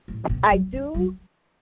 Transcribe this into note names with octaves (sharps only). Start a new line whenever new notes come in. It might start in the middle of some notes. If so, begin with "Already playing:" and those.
A2
B2
F#3
D3
F#3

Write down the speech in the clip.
I do